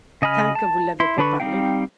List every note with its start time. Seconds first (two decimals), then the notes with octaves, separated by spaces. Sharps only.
0.22 C#3 D#5 G#5 B5 F6
0.55 A5
1.00 E4 C6
1.18 D3 D4 B4 B5 C#6
1.40 G3 C4 D#4 F5 G5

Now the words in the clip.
tant que vous ne l'avez pas parlé.